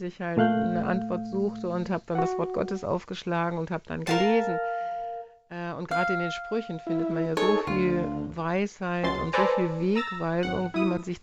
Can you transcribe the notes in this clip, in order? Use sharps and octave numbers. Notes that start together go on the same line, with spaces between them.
A#2 A3 F5 F#6 G6
F#4 F#5
A#4 F5 A5
F5
E4
D#4 G#4 A4 C#5
D2 F4
C#2 F#2 C6 A6
A4 B4 C5 D5 G#5 A#5
A#5 E6 A6 A#6
G#1 F#5
E4 D#6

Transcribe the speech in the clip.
ich halt eine Antwort suchte und habe dann das Wort Gottes aufgeschlagen und habe dann gelesen. Äh, und gerade in den Sprüchen findet man ja so viel Weisheit und so viel Wegweisung, wie man sich